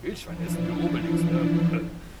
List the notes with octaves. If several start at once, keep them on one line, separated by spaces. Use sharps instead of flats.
E3 F3 D4 E4